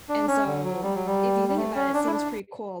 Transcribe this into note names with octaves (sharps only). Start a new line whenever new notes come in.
D4
C#4
D3
F#3
G3
F#3
G3
G3
A3
C#4
D4
E4
D4